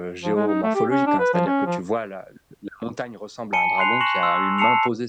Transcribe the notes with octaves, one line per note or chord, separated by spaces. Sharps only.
F3
G#3
D#4
A3
G4
C#4
D4
B4
F3
C#4
F3
G#5 A5 B5 C#7 D#7 G7
B5 C6 F#6 C7 F7
C#6 F#6 A#6 C#7 E7 F#7
C6 E6
A5 E6 C7 C#7 F7